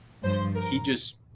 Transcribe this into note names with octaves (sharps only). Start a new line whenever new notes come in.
G2 F3 C5
A#4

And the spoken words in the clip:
He just,